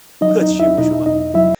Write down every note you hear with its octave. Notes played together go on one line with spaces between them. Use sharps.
F#3 D#4 D#5
D#4 D#5
E2
E4 E5
B2 D#4 D#5
E2 D#4 D#5
F#3 E4 E5